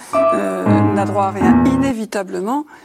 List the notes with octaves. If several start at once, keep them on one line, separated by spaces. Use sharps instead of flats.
E5 D6
G#2
E2 A#2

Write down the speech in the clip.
euh, n'a droit à rien. Inévitablement,